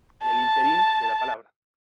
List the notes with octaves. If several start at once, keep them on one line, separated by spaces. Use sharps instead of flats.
A5